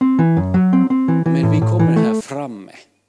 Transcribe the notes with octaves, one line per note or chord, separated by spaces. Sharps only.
C4
E3
F#2
F#3
C4
C4
E3
E3
A2
A2
E3
A3